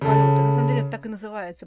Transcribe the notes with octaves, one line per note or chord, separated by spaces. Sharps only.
C#3 A4 A5